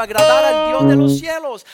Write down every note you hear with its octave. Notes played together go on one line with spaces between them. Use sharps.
D#4
C#3